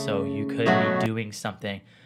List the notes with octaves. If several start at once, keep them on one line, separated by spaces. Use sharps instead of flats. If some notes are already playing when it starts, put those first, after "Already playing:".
Already playing: C#3 A3
B2 F#3 A3 F#4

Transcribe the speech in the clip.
So you couldn't be doing something